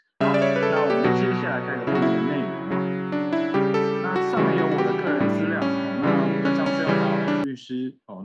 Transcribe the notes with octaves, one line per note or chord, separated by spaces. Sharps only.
C#3 G3 E5
D5
C#5
B4
A4
A4
G4
B2 F#3 F#4
C#3 F#3 E4 F#4
E4
C#3 F#3
D4
E4
C#3 G3 G4
A4
F#4
C#3 E3 G3 F#4
F#4
F#4
G4
D4
A2 G3
C#4
C#3 E3 G3
C#4
C#4
C#3 E3 G3
D4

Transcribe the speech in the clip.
好，那我们就接下来开始后面的内容啊。那上面有我的个人资料哦。那我叫张轩豪律师哦。